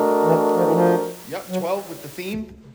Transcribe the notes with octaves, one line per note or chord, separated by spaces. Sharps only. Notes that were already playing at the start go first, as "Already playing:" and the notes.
Already playing: A3 D4 F#4 A#4 D#5
E3
F3
E3
F3
F#3